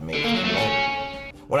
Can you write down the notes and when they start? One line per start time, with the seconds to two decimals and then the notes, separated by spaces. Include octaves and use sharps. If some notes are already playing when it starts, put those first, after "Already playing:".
0.14 D3
0.24 A#3
0.34 F#3
0.44 A3
0.54 C#4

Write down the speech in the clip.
made for humanity. When